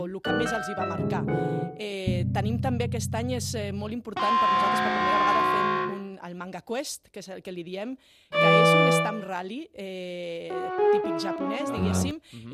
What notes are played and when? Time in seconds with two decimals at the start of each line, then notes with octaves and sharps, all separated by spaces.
0.25 A#1 D#3 B3 A4 D5 F#6
0.45 D#5 F#5 E6 G6
0.78 G2 F3 G3 D#5 E5 E6
0.96 D#2 A#2 C#3 G#3
1.27 B2 D3 E3 F3 G#4 F#5
2.07 F#1 B2 G3 C4
4.17 F#4 C5
8.33 E3 D5
10.50 F#4
10.78 G#4
11.04 E4
11.40 C#4
11.60 C#4
11.77 F#2